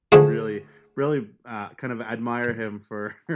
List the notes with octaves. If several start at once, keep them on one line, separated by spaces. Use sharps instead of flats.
D3 F3 A3 E4 G#4